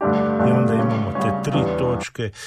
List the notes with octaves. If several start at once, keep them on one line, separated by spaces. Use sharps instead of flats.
G2 D3 A3 D4 G4
G2 D3 A3 D4 G4
C#3 G3 C#4
C#3 G3 C#4
E2 E3 G3 D4